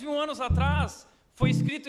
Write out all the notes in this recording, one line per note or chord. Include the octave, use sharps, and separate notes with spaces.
E2 D3 F3
C3 E3 A3 D4